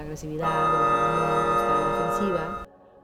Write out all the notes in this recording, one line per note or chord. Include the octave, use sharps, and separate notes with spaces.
A#2 C#3 G3 F5 A5 D#6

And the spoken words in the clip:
agresividad o el mal humor o estar a la defensiva,